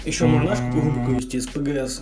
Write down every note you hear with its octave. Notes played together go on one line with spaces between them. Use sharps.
B2
B2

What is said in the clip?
Еще можно, какую рубрику вести из ПГС?